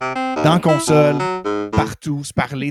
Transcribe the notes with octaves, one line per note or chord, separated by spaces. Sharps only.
C3
C4
D#2
E4
B2
F#3
G#2
A2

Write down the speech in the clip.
Dans console, partout, se parler.